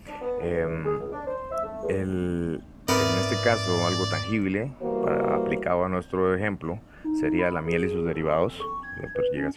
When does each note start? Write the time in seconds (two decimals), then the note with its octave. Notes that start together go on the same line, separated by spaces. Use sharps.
0.08 D4
0.21 B3
0.39 F2
0.53 E2
0.84 G#4
0.98 C#2
1.12 D4
1.26 C5
1.51 E5
1.63 A3
1.82 E2
2.88 G#2 B3 C4 A#4 D5 E5
4.82 E3 G3 A#3 F#4 C5
7.04 D#4
7.39 B5
7.66 G#4
8.10 A4
8.25 C6
8.42 A4
8.60 C#6
8.83 G#6
9.15 B4
9.37 C#4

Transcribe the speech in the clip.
Em, el, en este caso, algo tangible, para, aplicado a nuestro ejemplo, sería la miel y sus derivados. Pues llegas